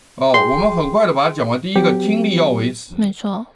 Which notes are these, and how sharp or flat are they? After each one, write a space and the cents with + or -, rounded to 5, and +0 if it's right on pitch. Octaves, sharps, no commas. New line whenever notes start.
G#4 +0 G5 +0 C6 -10
F#3 +0 B3 +45 G4 +0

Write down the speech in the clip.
哦，我们很快的把它讲完。第一个，听力要维持，没错。